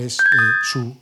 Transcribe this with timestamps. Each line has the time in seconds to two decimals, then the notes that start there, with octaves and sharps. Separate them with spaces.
0.19 G6
0.26 G#6
0.32 A6
0.39 D#6